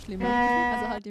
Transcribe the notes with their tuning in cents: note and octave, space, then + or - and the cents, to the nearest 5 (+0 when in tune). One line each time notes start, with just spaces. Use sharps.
B3 -30